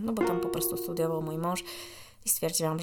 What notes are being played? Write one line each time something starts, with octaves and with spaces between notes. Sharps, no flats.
F4 F#4 A#4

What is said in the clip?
no bo tam po prostu studiował mój mąż i stwierdziłam,